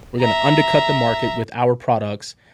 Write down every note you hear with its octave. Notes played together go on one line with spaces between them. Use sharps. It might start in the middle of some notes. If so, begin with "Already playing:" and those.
E5 A#5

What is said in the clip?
We're going to undercut the market with our products,